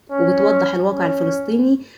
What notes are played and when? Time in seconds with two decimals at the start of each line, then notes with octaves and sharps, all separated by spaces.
0.12 C#4
0.89 C#4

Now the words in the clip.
وبتوضح الواقع الفلسطيني